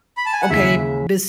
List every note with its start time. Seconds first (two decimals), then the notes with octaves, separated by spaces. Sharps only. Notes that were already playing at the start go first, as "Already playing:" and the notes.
0.17 B5
0.26 A5
0.33 G#5
0.42 F#5
0.50 D#2 C#3 E3 G#3 E5